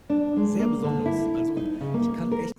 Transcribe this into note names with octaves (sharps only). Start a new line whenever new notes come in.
D4
G#3
A#3
D3
E4
D#4
C#3
A#3
A#4